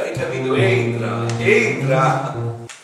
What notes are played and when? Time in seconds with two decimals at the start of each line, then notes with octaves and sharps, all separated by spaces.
0.16 C3
0.57 A#2
1.39 A#2
1.69 C3
1.79 C#3
1.94 D#3
2.07 C#3
2.34 A#2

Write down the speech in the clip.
Hai capito? Entra, entra!